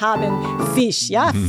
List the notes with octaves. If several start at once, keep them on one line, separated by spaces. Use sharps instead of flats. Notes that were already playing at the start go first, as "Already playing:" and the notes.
E2 D3 G3 A5
B5
C#6
C#3 E3 A3 C#4 D6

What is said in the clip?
haben Fisch, ja, mhm.